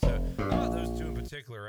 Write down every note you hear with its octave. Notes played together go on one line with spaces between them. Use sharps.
F1
G2
A#1